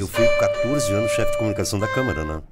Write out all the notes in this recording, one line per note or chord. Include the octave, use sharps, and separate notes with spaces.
D5
D5
C5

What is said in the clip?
eu fui 14 anos chefe de comunicação da Câmara, né?